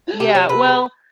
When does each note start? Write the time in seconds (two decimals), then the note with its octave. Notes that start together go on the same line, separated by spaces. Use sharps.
0.20 C3 G4
0.34 C3 C#5
0.49 C3 B4
0.64 G#3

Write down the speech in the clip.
Yeah. Well,